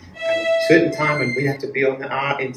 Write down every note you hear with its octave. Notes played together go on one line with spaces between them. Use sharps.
E5
C7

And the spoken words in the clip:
at a certain time, and we had to be on our,